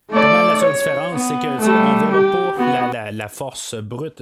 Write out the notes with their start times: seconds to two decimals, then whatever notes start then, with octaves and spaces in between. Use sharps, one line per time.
0.11 A3 D5
0.61 C#5
1.11 B3
1.61 G3 A3
2.12 G4
2.57 B3 F#4